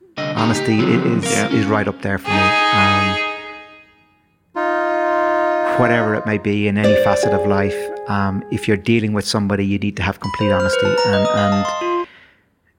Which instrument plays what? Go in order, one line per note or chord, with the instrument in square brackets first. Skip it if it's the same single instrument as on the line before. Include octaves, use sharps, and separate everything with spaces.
[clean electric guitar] C2 D3 D#5
A2 C#3 D#4 G4 G#4 A#5
G4
C#3 F3 F#3 C4
A#4 F5
C#4
[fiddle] D#4 G#4
[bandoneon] D#4 F4
[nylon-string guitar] C5 D5
[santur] G#4
[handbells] B5
C5
F6
B4
A5
A#5
D#5
D#6
F5
A5
C6
F4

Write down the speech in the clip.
honesty is yeah. is right up there for me. Um, whatever it may be in any facet of life, um, if you're dealing with somebody, you need to have complete honesty, and and